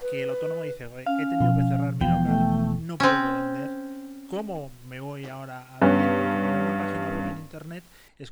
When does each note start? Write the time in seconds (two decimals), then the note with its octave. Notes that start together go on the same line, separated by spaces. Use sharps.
0.01 B4
1.06 C#4 F5
1.40 B2 F3
2.01 E1 E2 F3 F5 G5
2.26 A3
3.00 C4 C#4
5.82 G2 B3 C#4